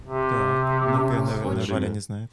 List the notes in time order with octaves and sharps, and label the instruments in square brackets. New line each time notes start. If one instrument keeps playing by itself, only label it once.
[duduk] C3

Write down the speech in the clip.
Так, Ну, многое, мы наверное, очень- Валя не знает.